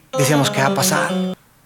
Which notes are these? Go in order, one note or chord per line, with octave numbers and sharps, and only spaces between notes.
C4
B3
A#3
G#3
G#3
G3
F#3
F3
F#3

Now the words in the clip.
decíamos, ¿qué va a pasar?